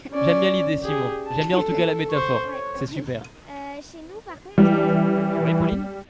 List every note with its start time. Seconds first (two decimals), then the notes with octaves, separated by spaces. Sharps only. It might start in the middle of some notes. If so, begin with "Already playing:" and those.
0.11 C#4 D5
0.82 G4 G#4
1.26 A5
1.56 A4
2.10 C5 C#6
2.50 C#5
4.58 E3 G3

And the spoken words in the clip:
J'aime bien l'idée Simon. J'aime bien en tout cas la métaphore. Ouais. C'est super. Chez nous, par contre, euh, Oui Pauline